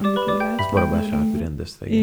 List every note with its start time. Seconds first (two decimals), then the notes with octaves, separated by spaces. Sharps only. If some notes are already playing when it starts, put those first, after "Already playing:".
0.04 G4 D5 D6
0.16 B4 B5
0.23 G4
0.28 D5 D6
0.40 G5 G6
0.59 E5 B5 B6
0.77 A4 G5 G6
0.95 A4
1.13 G5